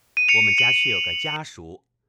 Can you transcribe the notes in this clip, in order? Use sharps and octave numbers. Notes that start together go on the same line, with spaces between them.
D#7
C#7 F7
D#7 F#7